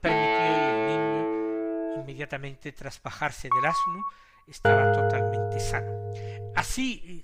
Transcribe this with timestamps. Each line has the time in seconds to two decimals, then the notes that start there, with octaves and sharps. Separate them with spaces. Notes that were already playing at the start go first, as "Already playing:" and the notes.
0.06 E4 A4
3.51 C#6
4.65 G#2 G#4 A#4 F5 F#6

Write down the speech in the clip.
permitió y el niño, inmediatamente tras bajarse del asno, estaba totalmente sano. Así